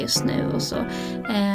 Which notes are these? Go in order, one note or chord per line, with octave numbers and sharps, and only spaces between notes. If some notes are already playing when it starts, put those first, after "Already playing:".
Already playing: E5
D3 F3 G#3 B3
F#3 B3 E4
F5